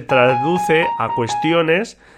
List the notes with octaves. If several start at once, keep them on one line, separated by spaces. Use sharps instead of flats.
G#5
G#5
G#5
A#5
A#5
G#5